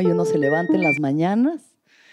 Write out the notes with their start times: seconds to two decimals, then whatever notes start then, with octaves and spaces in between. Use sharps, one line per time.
0.05 A4
0.42 A#6
0.69 D#4
0.82 D7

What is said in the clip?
Y uno se levanta en las mañanas